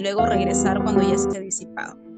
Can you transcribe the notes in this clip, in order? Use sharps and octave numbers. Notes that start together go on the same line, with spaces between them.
E2 F5
G3
B3
G3
B3
G3
G3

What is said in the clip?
luego regresar cuando ya esté disipado.